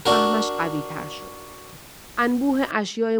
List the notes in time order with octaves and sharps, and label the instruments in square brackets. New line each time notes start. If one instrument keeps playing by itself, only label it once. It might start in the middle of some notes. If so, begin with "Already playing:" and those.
[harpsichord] D4 F#4 A#4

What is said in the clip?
فهمش قوی تر شد. انبوه اشیاء